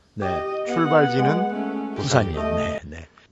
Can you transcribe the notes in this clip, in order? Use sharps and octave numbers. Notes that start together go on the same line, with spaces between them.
G4 D#5
B3 F#5
G#3
A3 C#4
G4
A3 D#5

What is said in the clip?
네. 출발지는 부산이에요. 네, 네.